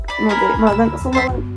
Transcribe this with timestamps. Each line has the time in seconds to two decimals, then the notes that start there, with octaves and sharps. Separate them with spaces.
0.08 D5 B5
0.29 C#4 E4 A#4 B5
0.67 E6
1.13 A4 C5 E5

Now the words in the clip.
のでまあなんかそんな